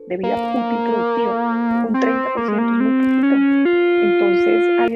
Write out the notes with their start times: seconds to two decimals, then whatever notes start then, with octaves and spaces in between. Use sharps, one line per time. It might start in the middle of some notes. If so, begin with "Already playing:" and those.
0.23 A#3
1.94 C4
2.37 A#3
2.48 G#3
2.58 A#3
2.80 C4
3.23 C#4
3.65 F4